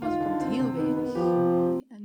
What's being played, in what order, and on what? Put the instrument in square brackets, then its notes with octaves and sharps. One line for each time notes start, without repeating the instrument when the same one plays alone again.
[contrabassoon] D#3 [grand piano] F4
[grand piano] D3
C4
C3
[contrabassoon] D#3 [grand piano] B3
[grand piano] B3
[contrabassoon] F3 [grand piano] G4
[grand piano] C3
C5